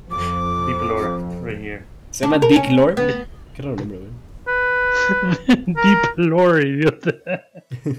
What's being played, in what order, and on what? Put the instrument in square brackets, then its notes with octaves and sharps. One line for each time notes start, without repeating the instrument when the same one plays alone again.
[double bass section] F2 [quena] D6
[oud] D4
A#4
C#4
B3
[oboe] B4
A#4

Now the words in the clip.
Deep lore, right here. Se llama Dick Lore. Qué raro nombre, güey. Deep lore, idiota.